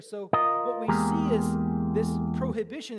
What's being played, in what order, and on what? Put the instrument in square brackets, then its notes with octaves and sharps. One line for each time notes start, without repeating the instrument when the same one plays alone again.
[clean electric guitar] F4 A#4 D#5
E2 G#3 A#3 G4 G#4 A#5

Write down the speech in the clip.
So what we see is this prohibition